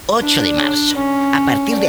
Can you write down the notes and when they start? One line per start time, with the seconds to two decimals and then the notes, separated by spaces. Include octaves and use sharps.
0.21 E3 D4
0.39 D3
0.59 C#3
0.89 B2
0.95 C#3 C#4
1.71 D3